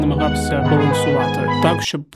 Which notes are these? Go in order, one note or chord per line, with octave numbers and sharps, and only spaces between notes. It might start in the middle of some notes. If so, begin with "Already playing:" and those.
Already playing: D#2 D#3 G#3 B3
F#5
G#2 D#3 B3 F#5
G#4
B4
G#5
B5
G#5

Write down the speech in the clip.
намагався балансувати так, щоб